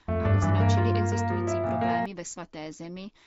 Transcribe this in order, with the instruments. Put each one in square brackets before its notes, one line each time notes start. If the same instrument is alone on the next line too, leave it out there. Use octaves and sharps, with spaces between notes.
[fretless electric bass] F2 [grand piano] A3
[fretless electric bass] G2 [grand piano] D4
[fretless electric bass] G2 [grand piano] E3
[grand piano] A#3
F4
A#3
A#3
F3
E4
A#2
A#3